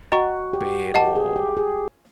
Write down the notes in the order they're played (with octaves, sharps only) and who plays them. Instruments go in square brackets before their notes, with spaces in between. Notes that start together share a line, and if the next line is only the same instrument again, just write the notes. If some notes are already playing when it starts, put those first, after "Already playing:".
[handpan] F#4 [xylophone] D#5 G5 A#5 C#6
[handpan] G4
[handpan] G4 [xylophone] D#5 F#5 A5
[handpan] G#4
G4
G#4